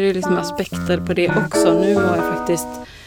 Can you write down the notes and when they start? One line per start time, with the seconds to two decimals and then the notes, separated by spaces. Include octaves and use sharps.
0.22 D4
0.72 F2
1.28 D#3 F#3 D4
1.53 A3 E4 G#4 D5
1.96 G2 A#3
2.19 B3 D#4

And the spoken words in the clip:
det liksom Mm. aspekter på det Mm. också. Nu mår jag faktiskt